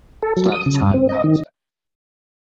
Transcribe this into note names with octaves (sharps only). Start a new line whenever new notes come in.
A4
F#3
D#6
C#3
G2
C4
D#5
D#3